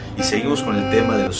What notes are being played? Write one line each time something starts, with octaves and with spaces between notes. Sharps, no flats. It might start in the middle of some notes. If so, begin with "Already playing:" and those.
C4
C4
A#3
C4